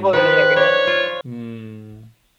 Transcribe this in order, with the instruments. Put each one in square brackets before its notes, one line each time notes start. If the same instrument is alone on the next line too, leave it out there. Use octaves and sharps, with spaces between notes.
[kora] D#3 F3 [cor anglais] B4
[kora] D4 [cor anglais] C#5
[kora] F4